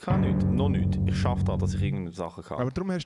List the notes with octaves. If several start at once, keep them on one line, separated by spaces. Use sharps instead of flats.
F#1 D2 G2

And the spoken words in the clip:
kann nicht, noch nicht. Ich schaffe da, dass ich irgendeine Sachen kann. Aber darum hast